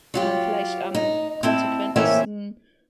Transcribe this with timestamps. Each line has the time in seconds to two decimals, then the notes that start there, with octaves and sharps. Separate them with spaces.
0.14 F#3 F4 G4
0.95 D#4
1.43 C4 E4 A5
1.96 E3 A#3 C#4 G4 C5 E5